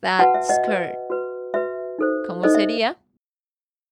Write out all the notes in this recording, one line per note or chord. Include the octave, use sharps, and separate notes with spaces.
F#4 B4 F#5 A5
E5
D#5 F#5
F#4 B4
F#4 B4
F#4 B4 E5
D#4 A4 C5
D#4 A4 C5 D#5
E5